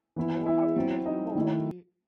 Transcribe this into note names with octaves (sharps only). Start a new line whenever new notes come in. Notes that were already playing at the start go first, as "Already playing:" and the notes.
E3 B3 E4
E4 E5
F#3 C4 E4
D#4 D#5
D#3 A3 E4